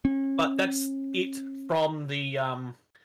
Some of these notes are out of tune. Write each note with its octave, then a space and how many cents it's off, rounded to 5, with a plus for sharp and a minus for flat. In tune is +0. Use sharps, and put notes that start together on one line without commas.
C#4 -35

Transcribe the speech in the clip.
But that's it from the um,